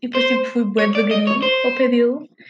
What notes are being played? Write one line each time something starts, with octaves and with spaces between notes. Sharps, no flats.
C5
C#5
D5
D#5
C#5
C5